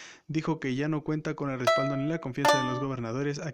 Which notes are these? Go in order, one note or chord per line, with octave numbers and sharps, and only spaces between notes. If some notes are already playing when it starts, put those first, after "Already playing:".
E5
D4 D5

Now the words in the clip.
dijo que ya no cuenta con el respaldo ni la confianza de los gobernadores a